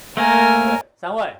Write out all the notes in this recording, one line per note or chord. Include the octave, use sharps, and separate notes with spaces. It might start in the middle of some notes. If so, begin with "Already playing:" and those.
A3 A#3 A#4 G#5